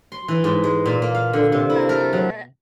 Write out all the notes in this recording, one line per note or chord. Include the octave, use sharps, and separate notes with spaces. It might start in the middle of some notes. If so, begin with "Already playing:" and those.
C6
E3
G#2
G#3
A#2
A#3
F5
D3
C3
E4
A#4
F#3